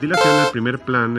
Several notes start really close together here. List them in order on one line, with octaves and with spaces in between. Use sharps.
F5 A4 C5